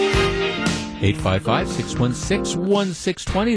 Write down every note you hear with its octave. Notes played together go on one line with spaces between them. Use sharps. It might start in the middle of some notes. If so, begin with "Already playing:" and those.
Already playing: A3 D4 G4
F3
A3 D4
D#3
G3 C4 F4 A#4
D#3
G3 C4 F4 A#4